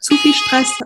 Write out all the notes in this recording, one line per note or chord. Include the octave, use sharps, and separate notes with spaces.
G#4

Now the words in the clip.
zu viel Stress.